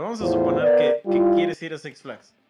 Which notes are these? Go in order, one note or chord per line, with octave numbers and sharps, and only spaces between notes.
E2 A2 B3 F4 C5
B3 A#4 D5
G3 E4 F4